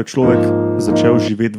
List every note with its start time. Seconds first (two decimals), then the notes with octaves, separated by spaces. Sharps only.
0.22 G#2 F3 A#3 D#4
0.88 G#2 F3 A#3 D#4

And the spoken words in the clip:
je človek začel živeti